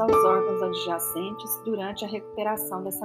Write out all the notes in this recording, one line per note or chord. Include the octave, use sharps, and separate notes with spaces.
A4 D6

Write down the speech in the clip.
aos órgãos adjacentes durante a recuperação dessa